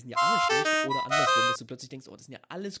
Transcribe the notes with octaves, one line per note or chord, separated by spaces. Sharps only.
F5 C6 E6
G4 A4
D#4
B5
D#5 E5 F#5
C5 D#6